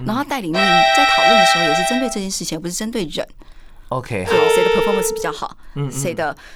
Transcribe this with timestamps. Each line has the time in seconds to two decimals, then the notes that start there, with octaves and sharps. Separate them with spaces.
0.55 E5 G5 A#6
4.27 A4 A#4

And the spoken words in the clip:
然后带领你在讨论的时候，也是针对这件事情，而不是针对人。OK，对，谁的 performance 比较好，嗯，谁的。